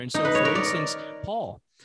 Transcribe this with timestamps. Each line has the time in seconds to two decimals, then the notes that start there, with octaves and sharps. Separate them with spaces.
0.14 D#4
0.25 B4
0.35 C#5
0.45 A#4
0.55 D5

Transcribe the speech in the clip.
And so, for instance, Paul,